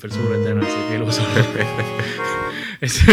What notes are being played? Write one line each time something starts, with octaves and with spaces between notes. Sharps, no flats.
G#2 A3 A#4 B4
D#4 F4 F#4 D#5 C6
A#2 F#3 D4 G#4 D6 F#6
D#1 C#5 G5 G#5
D4 F#4 A#4 C5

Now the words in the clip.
veel suure tõenäosusega elus olla. see